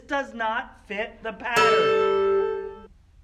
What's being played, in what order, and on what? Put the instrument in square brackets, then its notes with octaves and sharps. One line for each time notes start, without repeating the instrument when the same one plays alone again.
[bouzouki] G3 A4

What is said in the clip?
does not fit the pattern.